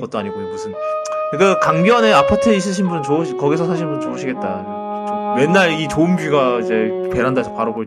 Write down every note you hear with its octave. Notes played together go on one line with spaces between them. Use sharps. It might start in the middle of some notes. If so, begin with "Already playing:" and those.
A4
D#5
D#5
D#5
C#5
C#5
C5
G#4
F#4
F#4
D#4
F#3
G#3
G#3
F#3
G#3